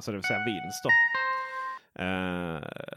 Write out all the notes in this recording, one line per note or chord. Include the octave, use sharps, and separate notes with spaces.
F#5
A#5
C5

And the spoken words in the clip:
Så det vill säga vinst. Då. Eh,